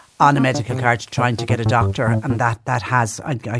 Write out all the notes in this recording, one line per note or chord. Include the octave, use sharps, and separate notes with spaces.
C4
A#3
D3
C3
A#2
A#2
A2
A2
G2
A#2
A2
A#2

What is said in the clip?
on a medical card trying to get a doctor, and that that has I, I